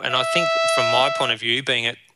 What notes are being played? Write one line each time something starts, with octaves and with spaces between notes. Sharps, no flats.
E5